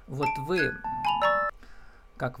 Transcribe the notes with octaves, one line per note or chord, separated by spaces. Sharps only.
A5 D7
F#6 G#6 D#7
A5
G#5 B5 F7
D5 A#5 C#6 E6 A6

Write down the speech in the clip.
Вот вы как